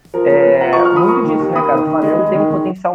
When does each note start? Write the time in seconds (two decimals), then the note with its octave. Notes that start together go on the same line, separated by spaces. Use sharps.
0.14 F3 A#4
0.29 A#3 A#4
0.37 B4
0.45 A#3
0.61 F4 F#5 A#5
0.73 A#5 C#6
0.76 F3
0.85 C#6 F6
0.93 F4 B5 D#6
1.08 A#3 A#5 C#6
1.24 D#3
1.40 D#2
1.55 A#3 B5 D#6
1.71 D#3
1.87 D#3
2.03 G#3
2.19 G#3
2.35 D#3
2.50 D#3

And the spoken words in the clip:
é, muito disso, né, cara? O Flamengo tem um potencial